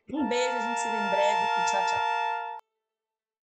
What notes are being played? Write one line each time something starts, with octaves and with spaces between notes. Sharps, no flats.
A#4 F5 A5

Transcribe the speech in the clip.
Um beijo, a gente se vê em breve e tchau, tchau.